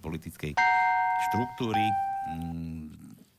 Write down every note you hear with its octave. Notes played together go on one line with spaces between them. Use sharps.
F#5 A#5 G6 C7
G5